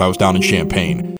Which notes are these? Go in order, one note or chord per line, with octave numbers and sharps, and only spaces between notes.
F4
F#4
G3
G#3
F3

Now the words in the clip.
I was down in Champaign.